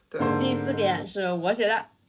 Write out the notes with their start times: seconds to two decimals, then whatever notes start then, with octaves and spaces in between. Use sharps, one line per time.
0.19 G#2 D3 A#3 C5